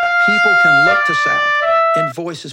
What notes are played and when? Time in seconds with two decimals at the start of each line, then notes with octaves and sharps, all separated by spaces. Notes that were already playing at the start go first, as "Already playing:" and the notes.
Already playing: F5
0.88 D5
1.62 E5